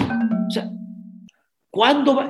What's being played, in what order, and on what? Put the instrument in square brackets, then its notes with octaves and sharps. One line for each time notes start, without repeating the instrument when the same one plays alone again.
[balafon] A#3
A3
F#3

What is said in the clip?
O sea, ¿cuándo va?